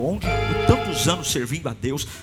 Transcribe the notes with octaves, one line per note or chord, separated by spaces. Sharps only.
G#1 G#4 A4 F5 D7